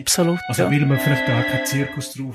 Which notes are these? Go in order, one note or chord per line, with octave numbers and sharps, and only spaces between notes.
F#5
C4 D4 E5 G#6 B6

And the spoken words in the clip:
Absolut. Also ja. will man vielleicht gar keinen Zirkus